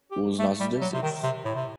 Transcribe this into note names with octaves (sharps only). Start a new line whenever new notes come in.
G4
A3
G3
F#3
C3
D#3
C3
A2
C3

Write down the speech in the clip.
os nossos desejos.